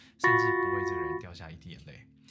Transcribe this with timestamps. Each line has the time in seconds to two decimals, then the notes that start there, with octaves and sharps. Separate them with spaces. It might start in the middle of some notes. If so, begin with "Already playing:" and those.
0.24 F4 F#4 B5 C#6 A6 A#6